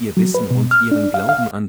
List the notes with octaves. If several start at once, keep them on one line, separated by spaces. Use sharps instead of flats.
F#3
B4
B2
F6
D4
F5
F5